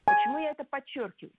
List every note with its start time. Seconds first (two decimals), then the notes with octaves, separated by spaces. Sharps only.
0.08 G#5